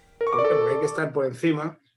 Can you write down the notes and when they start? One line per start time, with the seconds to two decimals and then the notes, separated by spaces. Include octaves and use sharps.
0.21 A#4
0.27 C#6
0.33 D6
0.39 D5
0.44 A4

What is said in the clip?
¿Por qué? Porque hay que estar por encima